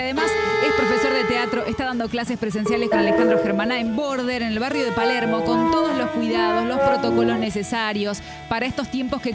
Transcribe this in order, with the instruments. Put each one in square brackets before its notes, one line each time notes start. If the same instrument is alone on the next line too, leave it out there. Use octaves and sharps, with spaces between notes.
[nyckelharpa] G#4 A4
[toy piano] G#4
E4 F4 D#5 E5
F4 B4
[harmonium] A#4
G5
E3
E4
D#4
F4
C#4
A#2
F#4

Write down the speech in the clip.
además es profesor de teatro, está dando clases presenciales con Alejandro Germana en Border, en el barrio de Palermo, con todos los cuidados, los protocolos necesarios para estos tiempos que